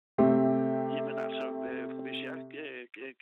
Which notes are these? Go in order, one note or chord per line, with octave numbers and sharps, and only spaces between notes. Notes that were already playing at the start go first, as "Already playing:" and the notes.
C3 A3 C4 G4